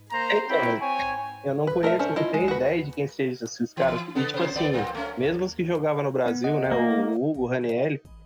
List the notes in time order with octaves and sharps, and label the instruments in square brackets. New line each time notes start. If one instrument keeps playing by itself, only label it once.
[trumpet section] A#3 C5 A#5
C4 E4 F#4 G5 B5
C4 C#5 G#5
[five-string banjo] B4
A3 A#4 C#5 E5
C#4 D4 C5
E4 F4 D#5
G#3
F#4 B4
[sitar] E3
D3 B3 A4
C3 C5
A3 B3 D5
F3 A#3 C4
A3 C#4
[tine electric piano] B3
D#5 F#5
[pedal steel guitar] A#3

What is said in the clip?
Então, eu não conheço, não tenho ideia de quem sejam esses caras. E, tipo assim, mesmo os que jogavam no Brasil, né? O, Hugo, o Raniel.